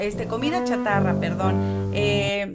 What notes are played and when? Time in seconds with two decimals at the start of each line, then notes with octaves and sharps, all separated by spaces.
0.11 A#1
0.42 B3
0.91 G1
1.39 G2
1.92 C#2